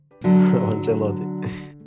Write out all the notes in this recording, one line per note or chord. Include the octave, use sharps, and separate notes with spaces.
D3 F#3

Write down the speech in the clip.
Ao Ancelotti.